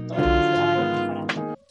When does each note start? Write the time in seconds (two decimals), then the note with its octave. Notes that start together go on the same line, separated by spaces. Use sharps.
0.16 D3 F#3 D4 F4
0.77 D#3 G#3 B3
1.36 D#3 A#3 D#4 G#4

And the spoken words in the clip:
todo pues ya vaya mejorando.